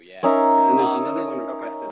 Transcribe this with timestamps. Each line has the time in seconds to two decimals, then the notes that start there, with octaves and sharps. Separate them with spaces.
0.23 C#4 D#4 A#4 E5